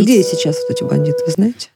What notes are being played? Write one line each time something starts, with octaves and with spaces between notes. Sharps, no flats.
A2 G3 B4
A2 F#3 A3